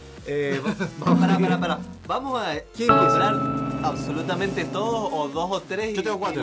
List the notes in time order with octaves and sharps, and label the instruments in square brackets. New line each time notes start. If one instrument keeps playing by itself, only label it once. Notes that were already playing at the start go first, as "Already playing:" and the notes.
[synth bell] F3 F#3 A#3 C4
[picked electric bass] C3 D#3 [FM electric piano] A3 C#4 [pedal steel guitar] E6